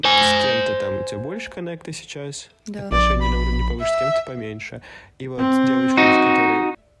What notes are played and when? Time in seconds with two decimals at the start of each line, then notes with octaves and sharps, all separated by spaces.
0.05 C5 G#5
2.92 A#1 D5
3.22 B5
3.81 E5
5.38 C4
5.97 D#4 F#4